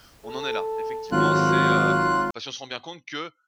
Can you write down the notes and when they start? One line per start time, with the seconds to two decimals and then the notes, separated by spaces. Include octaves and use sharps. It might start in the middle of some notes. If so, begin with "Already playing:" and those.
0.25 A4
1.12 G#1 F#3 F4 F#6